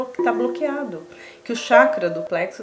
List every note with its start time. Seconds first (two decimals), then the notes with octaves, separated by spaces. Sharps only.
0.19 F4
1.73 D#5